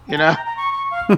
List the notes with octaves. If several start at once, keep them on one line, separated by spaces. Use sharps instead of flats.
G5
A5
G5
A#5
A#5
C#6
C#6
F5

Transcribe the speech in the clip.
you know?